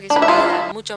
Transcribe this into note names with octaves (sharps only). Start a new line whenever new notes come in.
D4
B4
E5
F4